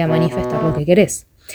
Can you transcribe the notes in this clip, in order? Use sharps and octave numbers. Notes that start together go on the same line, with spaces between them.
B2
B2
A3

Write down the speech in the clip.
a manifestar lo que querés.